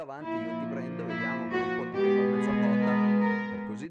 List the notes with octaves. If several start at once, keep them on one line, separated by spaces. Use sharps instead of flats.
A#2 F3 A#3 E4
E4
F#4
B2 G#3 B3 G4
G#4
A#4
A#4